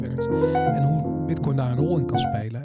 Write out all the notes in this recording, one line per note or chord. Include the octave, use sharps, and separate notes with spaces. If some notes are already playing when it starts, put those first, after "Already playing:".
Already playing: F1
A#4
F2 D#3 A#4
B4
F#5
F1 F5
F2 D#3
F1
F2 D3 F3
F1 F#5
F5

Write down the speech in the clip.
werkt en hoe bitcoin daar een rol in kan spelen.